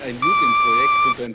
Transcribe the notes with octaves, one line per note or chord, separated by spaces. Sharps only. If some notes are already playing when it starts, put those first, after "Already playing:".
D6